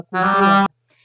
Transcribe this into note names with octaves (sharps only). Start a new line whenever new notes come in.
F#3
G3
G3